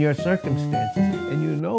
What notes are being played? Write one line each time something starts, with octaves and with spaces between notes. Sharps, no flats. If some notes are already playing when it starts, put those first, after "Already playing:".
D#5
D3
F#5
G3
F4